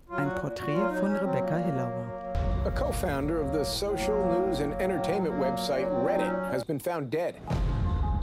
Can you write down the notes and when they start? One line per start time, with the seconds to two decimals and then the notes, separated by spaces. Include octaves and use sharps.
0.09 F#3 F4
0.25 A#2 F#4
0.41 A#2
0.58 A#2 F#4
0.74 F#3 F4
0.89 F#3 D#4
1.06 F#3 C#4
1.22 F#3 C4
1.38 A#2 A#3
1.55 F#3
1.70 F#3
1.86 F#3
2.02 F#3
2.19 F#3
2.35 F#3
2.52 F#3
2.68 F#3
2.84 F#3
2.99 F#3
3.16 F#3
3.33 F#3
3.48 A2
3.64 A2
3.81 A2
3.97 F#3 A#3
4.13 A2
4.29 A2
4.45 F#3
4.62 F#3
4.78 A2
4.94 F#3
5.10 F#3
5.26 F#3 A#3
5.42 A#2
5.58 A#2
5.75 F#3
5.90 A#2 C4
6.07 F#3
6.17 D#4
6.23 A#2 C#4
6.40 A#2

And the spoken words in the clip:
Ein Porträt von Rebecca Hillauer. A co-founder of the social news and entertainment website Reddit has been found dead.